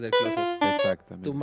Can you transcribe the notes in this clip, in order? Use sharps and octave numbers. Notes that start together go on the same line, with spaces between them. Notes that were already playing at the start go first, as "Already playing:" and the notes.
B4
E4
F4
D4
C#5